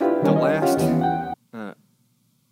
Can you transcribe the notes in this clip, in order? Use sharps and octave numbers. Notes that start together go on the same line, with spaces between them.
D4 E4 F4 G4 B4
D#3 G3 C#4 A#4 C#5 G#5
D#5
C#4 F4 G4 C#5 F#5
D#2 E3 B3
F#5 G5